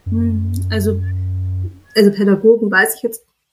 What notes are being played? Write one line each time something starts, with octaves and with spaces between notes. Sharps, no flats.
F#2